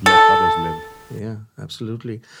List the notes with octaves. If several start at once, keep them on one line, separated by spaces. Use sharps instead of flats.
A4